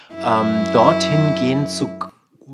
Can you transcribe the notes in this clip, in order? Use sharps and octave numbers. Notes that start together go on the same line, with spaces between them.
F#2 E4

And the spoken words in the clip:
ähm, dorthin gehen zu